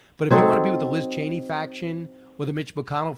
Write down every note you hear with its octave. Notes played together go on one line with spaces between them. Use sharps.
F#3 C4 D#4 A4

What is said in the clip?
But if you want to be with the Liz Cheney faction or the Mitch McConnell